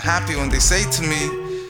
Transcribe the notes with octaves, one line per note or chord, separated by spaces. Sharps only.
G2
G2
A#1
E1
F#1
C3
D#3
F#4